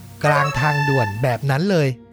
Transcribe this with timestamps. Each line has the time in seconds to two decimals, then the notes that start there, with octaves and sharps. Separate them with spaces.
0.25 D#5
0.35 C#5
0.44 E6
0.54 A5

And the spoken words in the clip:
กลางทางด่วนแบบนั้นเลย